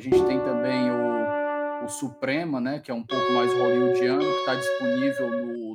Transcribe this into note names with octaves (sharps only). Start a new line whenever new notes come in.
D4 F#4
F#4 C#5
C#5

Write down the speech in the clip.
gente tem também o, o Suprema, né, que é um pouco mais hollywoodiano, que está disponível no,